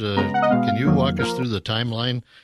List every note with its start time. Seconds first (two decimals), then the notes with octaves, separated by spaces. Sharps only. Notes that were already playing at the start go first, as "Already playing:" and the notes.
0.17 C#3 G#3 B3 A#5
0.34 F#5
0.42 D#5
0.51 B2 G#3 B3 F5
0.68 F5
0.85 F2 D#3 F#3 A#3
1.19 F3 A#3 A#4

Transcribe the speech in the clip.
Uh, can you walk us through the timeline?